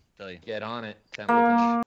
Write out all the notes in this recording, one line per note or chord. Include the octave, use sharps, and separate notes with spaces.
A#3